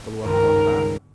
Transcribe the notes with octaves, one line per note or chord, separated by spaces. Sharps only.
G#1 C#2 G2 A#4